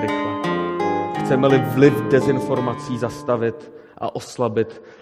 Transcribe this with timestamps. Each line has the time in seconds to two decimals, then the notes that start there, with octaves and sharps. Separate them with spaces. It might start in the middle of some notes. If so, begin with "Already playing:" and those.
Already playing: D4
0.08 G#3
0.44 F2 F3
0.80 G2 G#4
1.15 G#1 G#2 D#3
1.50 G#1 G#2 D#3
1.85 F3
2.21 D4
2.56 D3